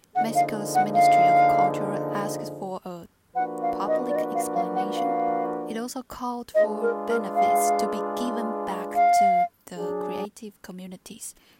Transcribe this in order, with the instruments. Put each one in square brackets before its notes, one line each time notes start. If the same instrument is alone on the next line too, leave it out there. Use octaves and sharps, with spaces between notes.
[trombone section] D3 F3 A#3 D#4 G#4 [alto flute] F#5
[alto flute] F5
F#5
F5
[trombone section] F3 A#3 D4 F#4 B4 [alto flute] F#5
[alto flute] F5
D#5
D5
D#5
F5
F5
F#5
F5
[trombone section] G#3 D4 F4 G#4 B4 [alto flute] D#5
[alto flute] A#4
A#4
F5
F5
[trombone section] F#3 D4 G#4